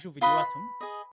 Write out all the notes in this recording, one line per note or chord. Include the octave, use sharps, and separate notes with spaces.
F4 B4 D#5 B5
G#4 D#5